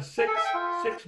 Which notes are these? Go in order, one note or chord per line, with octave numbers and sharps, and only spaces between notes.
G#5
A4
E5
G5
F4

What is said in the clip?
six six